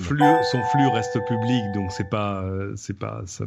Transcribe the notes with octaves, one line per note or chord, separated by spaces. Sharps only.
B4 F#5 G5 A5 A6